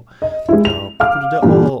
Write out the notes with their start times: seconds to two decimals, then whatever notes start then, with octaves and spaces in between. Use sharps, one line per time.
0.22 D#5
0.49 G#3 E4
0.65 F7
1.00 F5 D6 F6
1.43 G2 A#2 E3 G3